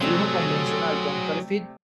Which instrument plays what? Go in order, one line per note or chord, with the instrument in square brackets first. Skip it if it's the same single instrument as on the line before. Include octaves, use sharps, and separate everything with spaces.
[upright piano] C3 G3 A3 [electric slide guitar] F#3 [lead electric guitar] G#4 C5 [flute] A4